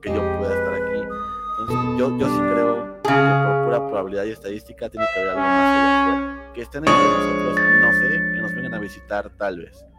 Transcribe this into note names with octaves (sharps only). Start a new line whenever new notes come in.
F2 G#3 G4 D#5
B4
D#6
B2 A4
G3 D4
C#3 G#4
E5
C#4
F3 G#3 D4 C#5 C#6 D#6
A6